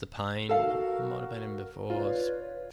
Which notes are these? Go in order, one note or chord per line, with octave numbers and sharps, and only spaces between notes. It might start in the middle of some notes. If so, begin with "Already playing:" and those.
F#4 A4 A#4 F5
F4 B4 C#5 D5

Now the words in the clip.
the pain. Might have been in before. It's a